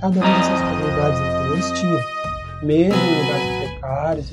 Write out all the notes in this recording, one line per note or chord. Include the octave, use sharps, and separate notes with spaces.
F2 C4 D#5 A#5 D#6
C3 F#3 B3 C4 B4 G#5 E6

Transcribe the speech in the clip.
cada uma dessas comunidades anteriores tinha, mesmo em lugares precários,